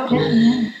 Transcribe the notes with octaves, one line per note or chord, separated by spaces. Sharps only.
G1 D#3 G#3 B4
A#4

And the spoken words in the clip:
okay, yeah.